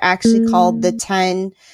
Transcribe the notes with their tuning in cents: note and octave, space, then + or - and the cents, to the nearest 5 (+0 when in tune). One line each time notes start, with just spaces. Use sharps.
A#3 -40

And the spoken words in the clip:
actually called the 10